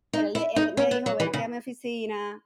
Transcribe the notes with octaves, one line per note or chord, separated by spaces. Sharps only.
D#4
E4
D#4
C#4
B3
F#3
E3
C#3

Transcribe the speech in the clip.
Pero él, él me dijo, vente a mi oficina.